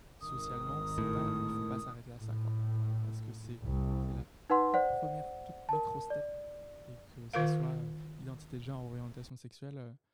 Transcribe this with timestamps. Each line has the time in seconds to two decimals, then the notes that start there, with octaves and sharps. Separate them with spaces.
0.21 G#1 D#3 D#6
0.98 A2
2.17 A2
3.63 C2
4.50 D#4 B4 F#5 C6
4.74 C5 D5 F#5
5.69 A#4 A5
6.10 D5
7.34 D#3 F4 A#4 F5